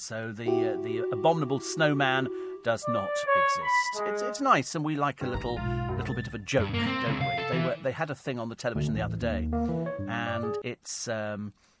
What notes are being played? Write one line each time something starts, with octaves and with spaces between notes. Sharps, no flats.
E4 F#4 G4
D5
C#5
B5
G#3
G2
A1 D#4 A#5
B1 G#2 F4
F#2
A6
G2
A#3
C4
C#2
F5
A4
E3
D2
A1
D#2
A#3
E3
C#5
G2
D5
G#4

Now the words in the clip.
So the uh, the abominable snowman does not exist. It's it's nice, and we like a little little bit of a joke, don't we? They were they had a thing on the television the other day, and it's um,